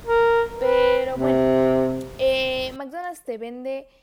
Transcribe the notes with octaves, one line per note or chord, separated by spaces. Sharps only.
A#4
B4
C3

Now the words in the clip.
Pero bueno, eh, McDonald's te vende